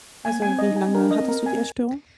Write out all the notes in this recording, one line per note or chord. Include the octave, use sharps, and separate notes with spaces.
A#3 G#5
A#3 C4 G#5
D#5
D#4
G#5
C4
D4 A#4
D#5
C4
A#4
C4
G#5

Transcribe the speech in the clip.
also wie lange hattest du die Essstörung?